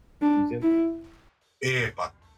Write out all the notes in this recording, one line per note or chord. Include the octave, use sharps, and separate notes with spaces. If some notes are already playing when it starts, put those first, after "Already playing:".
D4
E4